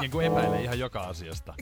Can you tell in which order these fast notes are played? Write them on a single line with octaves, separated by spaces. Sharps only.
E3 G#2 D3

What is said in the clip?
niin kuin epäile ihan joka asiasta.